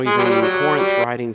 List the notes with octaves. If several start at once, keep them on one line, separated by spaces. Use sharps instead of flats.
G#3
G3
F#3
G3
F#3
G3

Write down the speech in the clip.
he's in Corinth writing